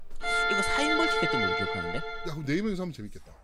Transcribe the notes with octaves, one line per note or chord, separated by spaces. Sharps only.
A4 F5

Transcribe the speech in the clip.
이거 4인 멀티 됐던 걸로 기억하는데? 야, 그럼 네 명이서 하면 재밌겠다.